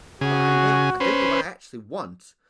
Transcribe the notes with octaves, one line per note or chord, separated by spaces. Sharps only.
C#3 F#4 G#4
C#4 B4 C5